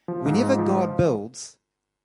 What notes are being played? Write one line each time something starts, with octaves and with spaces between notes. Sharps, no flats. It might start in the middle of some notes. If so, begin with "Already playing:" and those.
F3
G#2
G#2
F3
F3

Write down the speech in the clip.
Whenever God builds